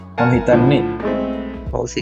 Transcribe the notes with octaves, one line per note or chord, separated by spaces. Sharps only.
A#4 F5 F#5 G#5 A5
A2 D3 F3
G#3 A3 C4